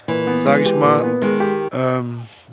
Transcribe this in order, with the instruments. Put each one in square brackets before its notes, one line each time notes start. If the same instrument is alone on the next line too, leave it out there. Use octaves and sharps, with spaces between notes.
[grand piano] A#2 [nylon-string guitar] E3
[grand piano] B3
G#3
G4
A#2
B3
[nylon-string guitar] D#3 [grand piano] G#3
[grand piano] G4